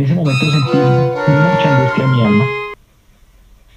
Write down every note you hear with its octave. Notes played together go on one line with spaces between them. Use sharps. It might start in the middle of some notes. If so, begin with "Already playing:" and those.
D#6 E6
F4 B4 F#5
D4 A#4 C#5
C6
G#4